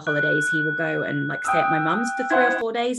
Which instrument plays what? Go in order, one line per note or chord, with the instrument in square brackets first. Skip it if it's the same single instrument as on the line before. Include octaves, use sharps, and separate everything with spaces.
[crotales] F#6
[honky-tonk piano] G5 D#6 E6
[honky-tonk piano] E4 C5 F#5 [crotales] G#6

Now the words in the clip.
holidays he will go and like stay at my mum's for three or four days